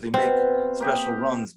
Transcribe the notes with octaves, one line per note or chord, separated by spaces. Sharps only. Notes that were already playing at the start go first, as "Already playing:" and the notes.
B2 C4 F5
A#3 G4 D#5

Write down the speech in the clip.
they make special runs,